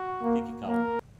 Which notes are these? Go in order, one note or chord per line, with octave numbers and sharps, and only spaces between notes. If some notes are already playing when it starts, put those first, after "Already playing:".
Already playing: F#4
A#3
A#3 A#4